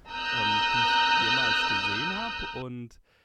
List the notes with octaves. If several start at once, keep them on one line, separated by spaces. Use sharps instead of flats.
A#5 D#6 E6 F#6 G6